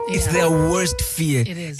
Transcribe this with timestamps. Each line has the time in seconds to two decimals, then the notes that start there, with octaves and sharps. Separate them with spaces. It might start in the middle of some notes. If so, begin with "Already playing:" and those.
Already playing: A#4
0.35 B4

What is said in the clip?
it's their worst fear It is.